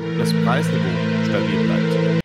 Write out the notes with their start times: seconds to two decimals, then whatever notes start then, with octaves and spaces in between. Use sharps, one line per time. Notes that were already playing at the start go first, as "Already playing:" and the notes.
Already playing: A2 E3 A3 A#4
0.19 B4
0.51 C5
0.83 B4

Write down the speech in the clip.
und das Preisniveau stabil bleibt.